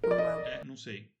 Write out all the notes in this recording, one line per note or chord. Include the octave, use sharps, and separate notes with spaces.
A#4
D5
D#5